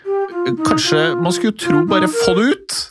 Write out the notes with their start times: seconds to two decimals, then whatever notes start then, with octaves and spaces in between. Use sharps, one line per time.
0.06 G4
0.30 F4
0.57 D#4
0.84 F4
1.61 F4
1.87 D#4
2.13 A#4